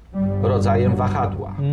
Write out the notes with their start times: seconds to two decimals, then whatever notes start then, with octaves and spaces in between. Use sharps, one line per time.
0.13 G1 G2 G3
0.83 F#3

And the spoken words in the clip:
rodzajem wahadła.